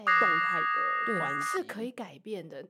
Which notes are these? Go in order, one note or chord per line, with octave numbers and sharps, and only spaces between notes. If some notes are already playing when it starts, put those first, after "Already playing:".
D6 D#6 F#6 G#6 A#6 C7